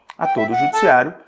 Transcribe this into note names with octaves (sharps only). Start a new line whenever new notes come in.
G5
E5
F#5
A4